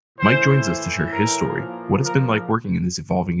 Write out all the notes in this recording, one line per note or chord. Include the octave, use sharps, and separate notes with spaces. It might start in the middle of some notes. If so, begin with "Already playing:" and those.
A2 E3 C5
A#4
A#2 F3
A#4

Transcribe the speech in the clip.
Mike joins us to share his story, what it's been like working in this evolving